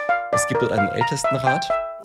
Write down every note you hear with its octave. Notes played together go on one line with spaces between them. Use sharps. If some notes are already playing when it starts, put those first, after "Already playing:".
Already playing: D5
F5
D5
A#4
F5
A#5
E5
G5
E5